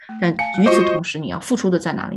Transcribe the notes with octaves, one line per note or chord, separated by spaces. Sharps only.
A3
F5 G#5 A5 C#7
G3 G#3
F4 F#4 C5 D#5 C#6 D6